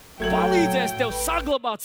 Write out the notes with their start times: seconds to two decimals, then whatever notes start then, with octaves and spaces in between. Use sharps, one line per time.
0.20 G#1 F#3 A3 G5 G#6 F#7
0.60 A2
1.09 A1 B4